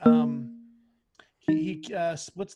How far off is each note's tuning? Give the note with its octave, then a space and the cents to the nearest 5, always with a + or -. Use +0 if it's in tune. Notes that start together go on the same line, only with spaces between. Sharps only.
A#3 +0 A#4 +0 D#5 +0
E3 +0 D#4 +0